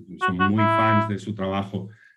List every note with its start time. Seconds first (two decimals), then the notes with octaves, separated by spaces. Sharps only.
0.22 F#4
0.40 F#4
0.58 E4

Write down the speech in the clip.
son muy fans de su trabajo